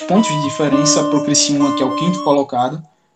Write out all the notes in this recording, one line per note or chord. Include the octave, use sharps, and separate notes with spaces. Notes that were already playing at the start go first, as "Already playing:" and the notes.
Already playing: D#4
C6
B5
C6
D4 C6
D4 C6
C6
C#6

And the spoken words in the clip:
pontos de diferença para o Criciúma, que é o quinto colocado.